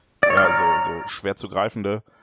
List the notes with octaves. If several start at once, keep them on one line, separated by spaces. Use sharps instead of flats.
D5
C#5
F6
A#5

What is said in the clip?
ja so, so schwer zu greifende,